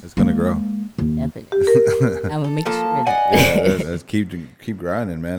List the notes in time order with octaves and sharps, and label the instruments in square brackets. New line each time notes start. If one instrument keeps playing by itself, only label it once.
[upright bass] G#3 A#3
D#2
[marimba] G4
A#4
[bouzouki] A4
F3 A#3 A4 A5
D5 D#5 F#5 G#5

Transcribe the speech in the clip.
It's gonna grow. Definitely. I'm gonna make sure of that. Yeah, that, that's keep keep grinding, man.